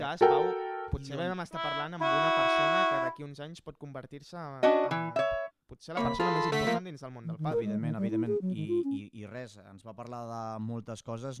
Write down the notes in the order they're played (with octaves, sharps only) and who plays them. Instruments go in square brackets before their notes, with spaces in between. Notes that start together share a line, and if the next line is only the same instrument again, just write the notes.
[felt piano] F#4 A4 A#4 G5
[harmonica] E4
[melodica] E4 [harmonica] F#4
[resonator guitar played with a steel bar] C#4 D4 F#4 D#5
E3
C#5 E5
[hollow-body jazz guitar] C3 A#3 C#5 [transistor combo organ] B5
[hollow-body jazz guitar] F4 G#4 [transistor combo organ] A4 B5 C6
[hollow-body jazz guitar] D3 [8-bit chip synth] A3 B6
[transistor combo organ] F3 [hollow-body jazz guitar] A#3 A#4
[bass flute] E3
D#3
A#4
G#3
D#3
G3
E4
G#4
F#3
D#3
F4
C#4